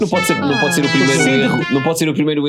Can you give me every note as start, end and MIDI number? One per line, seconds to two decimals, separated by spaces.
0.15 0.39 69
0.51 0.78 80
0.83 1.15 64
1.19 1.58 78
1.62 1.87 65